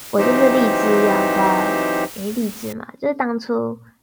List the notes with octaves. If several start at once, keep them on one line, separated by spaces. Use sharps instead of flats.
E3 F#3 C4 D#4 G4 C5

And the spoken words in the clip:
我就是立志要在，诶，立志嘛，就是当初